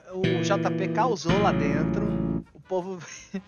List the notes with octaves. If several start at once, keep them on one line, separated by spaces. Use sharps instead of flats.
A#2 E3
A1 A#2 C#3 F#3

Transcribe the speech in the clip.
o JP causou lá dentro, o povo